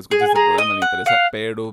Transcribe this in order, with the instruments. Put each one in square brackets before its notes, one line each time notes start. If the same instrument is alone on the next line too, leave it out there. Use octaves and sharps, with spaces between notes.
[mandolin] G#4
[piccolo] F#5
G#5
[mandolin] G#4 [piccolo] A#5
[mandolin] D#5
F#5
[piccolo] F5 [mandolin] F#5